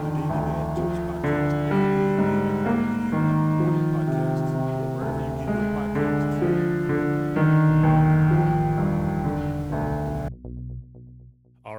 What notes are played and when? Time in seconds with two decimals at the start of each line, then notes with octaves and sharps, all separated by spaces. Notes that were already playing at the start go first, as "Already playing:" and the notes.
Already playing: F2 D3 D#3
0.30 D2
0.77 F3
1.24 D3
1.71 G3
2.18 G#2
2.66 A#3
3.12 D#3
3.60 F3
4.07 C3
4.53 C3
5.01 D2
5.47 G#3
5.95 D3
6.42 F3
6.89 D3
7.36 D#3
7.83 D#2
8.31 F3
8.77 G2
9.25 D3
9.72 D2